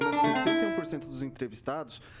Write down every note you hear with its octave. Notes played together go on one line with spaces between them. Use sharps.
A#4
D4
A3
C4
E4